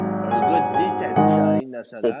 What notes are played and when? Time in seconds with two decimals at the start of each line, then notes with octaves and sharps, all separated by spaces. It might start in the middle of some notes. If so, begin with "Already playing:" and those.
Already playing: G#1 G#2 F#3
0.31 G#5
0.42 F#5
0.53 G#5
0.74 G#5
1.16 G#2 D#3 G#3 D#4 F#5